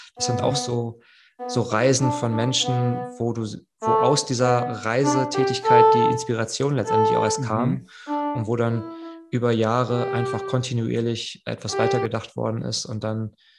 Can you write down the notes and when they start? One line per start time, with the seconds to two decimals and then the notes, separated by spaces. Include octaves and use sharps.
0.19 B3
1.39 B3
1.70 E4
2.00 D4
2.31 D4
2.61 B3
3.83 A3
4.43 B3
5.04 D4
5.34 G4
5.64 A4
6.85 A4
8.07 D4
8.68 E4
9.89 G4
11.71 G4